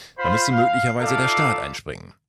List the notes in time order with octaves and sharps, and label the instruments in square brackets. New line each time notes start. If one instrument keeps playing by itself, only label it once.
[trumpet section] F4 C5 B5
F5
D#4 F4 A4 D5 E5 F5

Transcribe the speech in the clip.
da müsste möglicherweise der Staat einspringen.